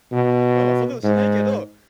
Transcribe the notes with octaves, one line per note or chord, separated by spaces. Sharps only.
B2
G#2